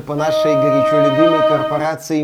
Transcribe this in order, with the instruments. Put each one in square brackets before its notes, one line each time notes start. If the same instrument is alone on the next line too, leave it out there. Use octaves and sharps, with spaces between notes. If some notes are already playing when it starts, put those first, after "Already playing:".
[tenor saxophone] D#4